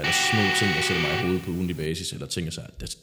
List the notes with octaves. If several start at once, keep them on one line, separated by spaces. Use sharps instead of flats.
F#4 G4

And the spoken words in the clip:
eller små ting, jeg sætter mig i hovedet på ugenlig basis, eller ting, jeg det,